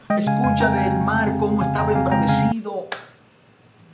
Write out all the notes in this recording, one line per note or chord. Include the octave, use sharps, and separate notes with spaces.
G#3 D#5 G5
C#3 F5 G#5
F2 F5 G#5
C4 G5 A#5
G5
G#3 F5 G#5
C#3
F2
C4
G#3
C#3 F5 G#5
F2 G5 A#5
C4 F5 G#5
G#3 G5 A#5
C#3 F5 G#5